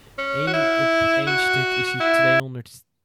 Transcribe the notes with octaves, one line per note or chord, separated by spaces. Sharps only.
C#4
F#4
E4
F#4
E4